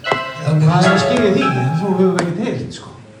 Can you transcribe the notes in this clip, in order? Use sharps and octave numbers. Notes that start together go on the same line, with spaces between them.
C5 E5 E6 F#6
E4 G#4 A4 C#5 E5 F5
G5 G#5 E6